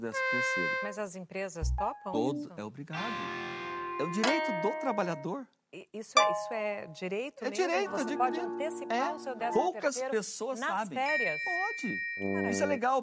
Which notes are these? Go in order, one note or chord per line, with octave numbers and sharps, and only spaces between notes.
C5
B1
G#5
D4
F4 G4
D#4 E4
D#5 G#5 C6 D6
A#2 A#3 D4 F#4
G#5
F#4
F3 D#4 G#4 A5
F5 B5
A#6 D7
G2